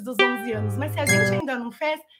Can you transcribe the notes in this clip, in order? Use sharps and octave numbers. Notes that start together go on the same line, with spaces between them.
G4
G#2
B2 G3 G#6 C7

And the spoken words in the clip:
dos 11 anos, mas se a gente ainda não fez,